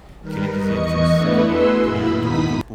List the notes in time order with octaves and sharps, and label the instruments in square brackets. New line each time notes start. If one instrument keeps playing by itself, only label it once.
[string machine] D#3 G3 A#4 B4
E2 D#5 C#6 C#7
A3 B3 D4 E4 B4
F#4 G#4 B4 C6 E6
F#2 A#2 A#3 E4 B5
D#2 G#2 B3 D#4 D#6 B6